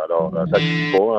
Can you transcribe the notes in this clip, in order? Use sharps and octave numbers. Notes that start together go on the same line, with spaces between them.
F3
F#3
F3
D#3
D3 E3